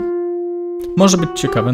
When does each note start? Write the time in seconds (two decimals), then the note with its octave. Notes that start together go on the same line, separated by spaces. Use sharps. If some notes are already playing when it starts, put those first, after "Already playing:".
Already playing: F4
1.18 F#4
1.47 G4